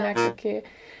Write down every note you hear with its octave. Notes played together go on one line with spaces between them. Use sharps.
A#2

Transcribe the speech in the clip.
merkt, okay,